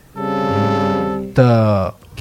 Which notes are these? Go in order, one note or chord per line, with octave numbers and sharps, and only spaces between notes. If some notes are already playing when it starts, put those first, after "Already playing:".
C#3 G3 C4 A4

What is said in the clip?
嗯的